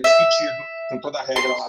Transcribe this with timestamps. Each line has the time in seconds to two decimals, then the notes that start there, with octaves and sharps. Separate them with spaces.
0.04 E5
1.36 C6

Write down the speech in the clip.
dividido, tem toda a regra lá